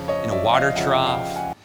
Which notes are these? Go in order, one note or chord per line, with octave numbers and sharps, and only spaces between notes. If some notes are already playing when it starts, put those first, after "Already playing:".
Already playing: F2 C#3 F3
C#5 D#5
D5 E5
D#5 F5
F2 C#3 F3 E5 F#5
F5 G5
F#5 G#5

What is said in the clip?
in a water trough,